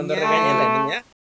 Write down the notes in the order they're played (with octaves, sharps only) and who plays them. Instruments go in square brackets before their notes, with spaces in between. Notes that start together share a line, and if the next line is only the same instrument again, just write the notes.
[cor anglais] A3